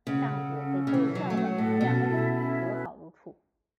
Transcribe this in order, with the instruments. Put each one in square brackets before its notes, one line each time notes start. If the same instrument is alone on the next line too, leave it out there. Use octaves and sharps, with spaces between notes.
[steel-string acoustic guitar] C#3 [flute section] F#5
[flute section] A4
C#4
[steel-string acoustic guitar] C#3
[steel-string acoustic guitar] E3 [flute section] C#5
[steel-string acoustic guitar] F#3
[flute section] F#5
[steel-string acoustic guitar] A3
F#3
[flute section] A4
[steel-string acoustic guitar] A2
[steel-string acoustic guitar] B2 [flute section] C#4
[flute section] E4
C#4
B4